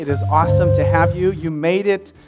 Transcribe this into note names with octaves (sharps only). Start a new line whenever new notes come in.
G2 F5
D2 G#2 D3 C5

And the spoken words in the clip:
It is awesome to have you. You made it